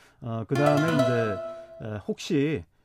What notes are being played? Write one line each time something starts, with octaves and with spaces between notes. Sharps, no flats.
F4
E5
F4
B3
E5